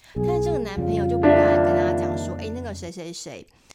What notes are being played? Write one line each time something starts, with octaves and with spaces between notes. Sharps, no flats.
B1 G#4
F2 C#3 G3 F4
D#2 D4 E5